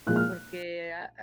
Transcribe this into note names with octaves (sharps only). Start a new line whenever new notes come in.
A#2 F3 G#3 F#6
F6